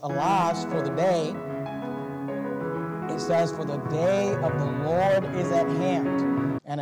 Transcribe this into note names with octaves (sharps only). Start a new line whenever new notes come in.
E3 G#5
E3 F#5
G#3 E5
F#5
B3
E5
E3 C#5
E3
G#3
B3
C#3 E5
C#3
G#3 G#5
B3
C#3
C#3
G#3 C#5
B3 B4
E3 B4
E3
G#3 G#4
F#4
B3
F#4
E3
E3
E4
G#3 E4
B3
B2 F#4
B3 G#4
B3 B4
C#5
B2
B4
B2
B3
B3
B2
C#3
G#4
C#3 E4
F#3 C#4
B3 E4
C#3 E4
C#3
F#3 C#4
B3
B2 E4